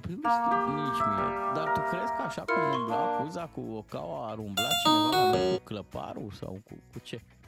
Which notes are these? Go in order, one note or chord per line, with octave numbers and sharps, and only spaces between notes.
A#3
G4
E5
G3
A#4
E4 F4 A#4 F6 C#7
C6 C#6
A#3 D4
F5
F5
D#4
F#4
F#2